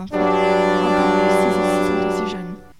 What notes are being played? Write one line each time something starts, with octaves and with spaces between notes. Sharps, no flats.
G2 F#3 G3 D4